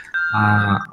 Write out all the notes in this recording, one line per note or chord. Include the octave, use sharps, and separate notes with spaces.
F6 G6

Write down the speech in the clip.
а,